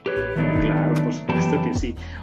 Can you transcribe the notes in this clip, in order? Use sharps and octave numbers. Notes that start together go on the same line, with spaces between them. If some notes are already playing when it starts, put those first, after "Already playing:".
G4 B4 C#5
D#3 F#3 A3 B3 D4 D#4
F#2 E3 B3 G4 G5 A5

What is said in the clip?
Claro, por supuesto que sí.